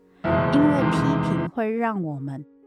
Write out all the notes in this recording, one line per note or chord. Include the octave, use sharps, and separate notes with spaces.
F#1 E2 B2 G#3 E4
E2 C3 D#3 G#3